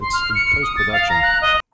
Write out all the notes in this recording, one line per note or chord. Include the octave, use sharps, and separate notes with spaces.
C6
F6
C#7
D#6
A6
F5
A#5
F#6
D#5